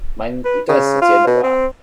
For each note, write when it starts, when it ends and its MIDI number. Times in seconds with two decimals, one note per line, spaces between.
0.45 0.60 71
0.69 1.01 49
1.02 1.24 65
1.27 1.40 47
1.44 1.66 60